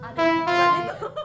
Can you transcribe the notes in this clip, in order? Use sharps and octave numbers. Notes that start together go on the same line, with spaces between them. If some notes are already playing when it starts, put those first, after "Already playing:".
E4
F4